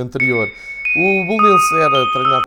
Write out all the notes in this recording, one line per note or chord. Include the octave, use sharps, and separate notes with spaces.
C#7
D#7
D#6
G7
E6